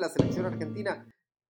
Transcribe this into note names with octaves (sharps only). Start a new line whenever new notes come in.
A2 A#3